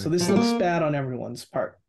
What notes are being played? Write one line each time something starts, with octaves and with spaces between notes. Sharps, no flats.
F3
G3
A#3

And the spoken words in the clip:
So this looks bad on everyone's part.